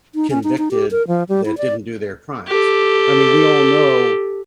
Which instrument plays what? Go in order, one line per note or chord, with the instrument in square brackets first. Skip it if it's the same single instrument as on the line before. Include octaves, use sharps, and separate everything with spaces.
[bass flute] D#4
C#4
D#4
D#4
G4
A#4
F3
G3
E4
D5
[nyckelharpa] G4 A4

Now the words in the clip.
convicted that didn't do their crimes? I mean, we all know,